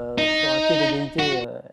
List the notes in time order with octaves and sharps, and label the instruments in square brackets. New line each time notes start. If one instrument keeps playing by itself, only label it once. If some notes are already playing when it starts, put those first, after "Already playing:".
[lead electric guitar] D#4
F#4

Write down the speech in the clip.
sur un pied d'égalité